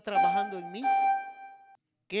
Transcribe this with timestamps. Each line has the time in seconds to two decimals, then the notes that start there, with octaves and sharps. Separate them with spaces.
0.15 G5
0.83 G5